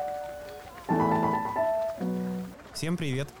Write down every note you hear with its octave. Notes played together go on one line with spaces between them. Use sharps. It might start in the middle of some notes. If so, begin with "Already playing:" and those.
Already playing: D5 F#5
E2 E3 A3 A5
B5
A5
B5
A5
B5
E5 A5
B2 F#3 B3